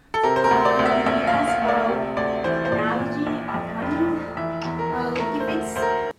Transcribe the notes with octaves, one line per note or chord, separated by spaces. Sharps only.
A4
C3 A#4
C5
A#4
D2
D5
D2
E5
A#1 E5
F5
A#1
F5
A3
D5
C3
D2 D5
E3 C5
C5
A#2 D5
A#2
A#1
F2
F1
F1
E3 E5
E2
A#4
E3
A3 A#4
C5
D2
D2 C5
A#4